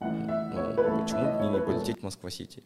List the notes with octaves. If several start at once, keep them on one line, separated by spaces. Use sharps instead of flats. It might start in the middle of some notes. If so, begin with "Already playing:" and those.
A1 A2 E3 F#5
E5
C#5
B4
A1 A2 E3 A4
E5
D#5
C#5
B4
E1 E2 B2 F#3 A4